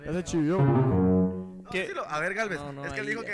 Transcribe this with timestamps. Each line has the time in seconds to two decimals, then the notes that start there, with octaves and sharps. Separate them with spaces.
0.58 C#3
0.67 A#2
0.75 C3
0.91 F#2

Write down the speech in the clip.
Ya se chivió. No, no. A ver, Galvez, No, no, es que él dijo ya.